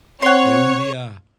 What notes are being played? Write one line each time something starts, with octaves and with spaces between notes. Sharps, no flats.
C4 C#5 F#5 C6